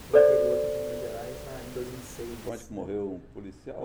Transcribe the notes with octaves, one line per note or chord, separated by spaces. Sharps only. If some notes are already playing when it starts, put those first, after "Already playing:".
A4 C5 D5